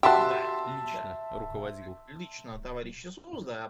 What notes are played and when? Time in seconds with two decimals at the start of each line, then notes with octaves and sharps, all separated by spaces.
0.03 F#4 G4 E5 A5 C6